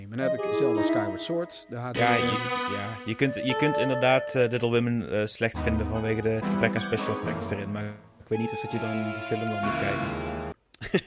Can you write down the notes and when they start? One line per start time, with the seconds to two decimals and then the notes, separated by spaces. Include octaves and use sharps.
0.21 F3 D#5
0.37 G4 G#4
0.52 E4
0.75 D#4
0.88 E5
1.96 B3
3.24 D5
3.50 A4
5.54 D#2 G#2 B3 D#4
5.94 G#4 F#5
6.41 E3 G3 B3 C4 E4 B4
6.77 F#5 D6 G6 G#6
6.97 G#3 C4 D#4 B4 C#5
7.23 F#2 A2 E3 A3 A#3
8.33 A4 G#5
8.69 A2 E4 F4 F5
9.63 C#2 E3 A#3 E4 C#6 F#6
10.00 D#2 G#3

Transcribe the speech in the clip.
En dan heb ik Zelda Skyward Sword, de Ja, HD-versie. je, ja je, kunt, je kunt inderdaad eh, Little Women eh, slecht vinden vanwege de, het gebrek aan special effects erin. Maar ik weet niet of dat je dan die film wel moet kijken.